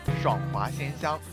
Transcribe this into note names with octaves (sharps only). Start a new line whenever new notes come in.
C#3 E3